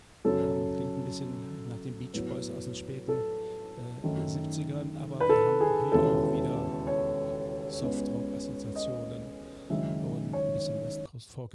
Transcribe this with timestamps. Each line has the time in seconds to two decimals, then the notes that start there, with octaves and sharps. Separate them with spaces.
0.25 F#2 C#3 F#3 A4
2.13 A2 F#3 B3
3.08 A4
4.03 F#2 D#3 A3
5.20 B4
5.29 A4
5.60 G#4
5.92 E1 D#2 C#3 E3 B3 A4
6.87 C#5
7.81 C#2 C#3 G#3 B3
8.75 D#5
9.70 F#1 F#2 D#3 G#3 E5
10.33 C#5